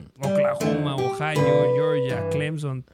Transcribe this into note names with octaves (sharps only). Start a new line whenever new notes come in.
G3
F2 D3 F3 A3
G4
D2 D3 F3 B4
G2 E3